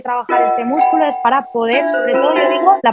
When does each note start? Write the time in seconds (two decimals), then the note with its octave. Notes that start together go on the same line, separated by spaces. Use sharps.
0.29 F4 A#4 D#5 F#5
0.77 F#5 G5 B5
1.73 D4 F4 E5
1.94 C5
2.13 C#4 F4 A#4 B5
2.36 D4 D#4 F4 F#4 E5